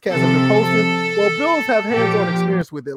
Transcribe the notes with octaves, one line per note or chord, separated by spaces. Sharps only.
C3 F3 A4
A#2 F3 G4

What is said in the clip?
cats have been posting? Well, Bills have hands-on experience with it.